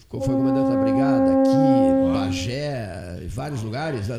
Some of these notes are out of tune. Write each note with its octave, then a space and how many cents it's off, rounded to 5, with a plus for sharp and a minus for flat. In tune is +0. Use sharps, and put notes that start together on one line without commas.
C4 +40